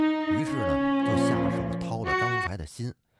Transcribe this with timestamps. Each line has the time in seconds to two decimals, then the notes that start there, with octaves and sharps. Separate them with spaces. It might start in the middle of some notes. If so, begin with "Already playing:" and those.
Already playing: D#4
0.48 C#4
1.00 A#2 F3
2.07 F#4